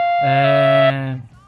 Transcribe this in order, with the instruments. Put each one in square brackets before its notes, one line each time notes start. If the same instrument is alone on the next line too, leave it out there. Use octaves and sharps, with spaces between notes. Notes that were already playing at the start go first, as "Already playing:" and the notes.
Already playing: [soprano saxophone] F5
E5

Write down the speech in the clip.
É,